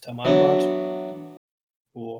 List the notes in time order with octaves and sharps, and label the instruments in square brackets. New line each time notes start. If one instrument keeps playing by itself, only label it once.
[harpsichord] E3 F#3 B3 D4 C#5